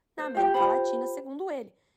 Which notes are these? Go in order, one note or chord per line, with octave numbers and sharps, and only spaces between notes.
C5
F4 G4
F4 G4 C5 B5